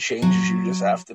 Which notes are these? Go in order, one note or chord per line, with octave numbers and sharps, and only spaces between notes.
F#3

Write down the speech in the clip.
changes you just have to